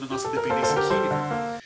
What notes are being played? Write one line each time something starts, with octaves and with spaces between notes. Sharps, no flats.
G4
A4
A#4
A#3 A4 C5
A4 C5
D3
G4 A#4
G3 A4 C5
D3
A#3